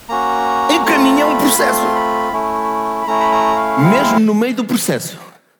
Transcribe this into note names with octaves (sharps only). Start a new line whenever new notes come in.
A#3 C#4 F#4 A#5
A3 C4 F4 A#5
B5
A3 C4 F4 C6
B5
A3 C#4 E4
B5
A3 C#4 E4 A#5
B5
A#5
F5
G#3 C4 E4